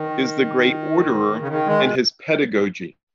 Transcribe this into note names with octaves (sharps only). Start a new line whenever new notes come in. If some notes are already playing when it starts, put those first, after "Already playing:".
Already playing: D#3
C#3
D#3
G#3